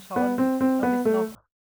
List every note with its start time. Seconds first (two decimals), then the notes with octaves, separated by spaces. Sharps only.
0.16 B3
0.38 C4
0.61 C4
0.83 B3
1.05 A3